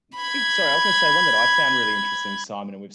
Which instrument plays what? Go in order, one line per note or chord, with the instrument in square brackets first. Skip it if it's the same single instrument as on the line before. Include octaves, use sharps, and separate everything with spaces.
[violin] B5 G#6